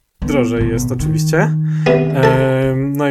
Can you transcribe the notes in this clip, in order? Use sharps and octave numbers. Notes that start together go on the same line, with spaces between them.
B3
G#1 B2
D#3
C3 B3
A4 A5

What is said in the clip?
drożej jest oczywiście. No